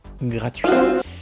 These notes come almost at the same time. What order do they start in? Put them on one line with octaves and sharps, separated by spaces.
F4 F#4 C4